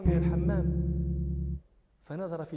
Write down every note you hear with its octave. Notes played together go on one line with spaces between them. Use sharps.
C#2 E3 F3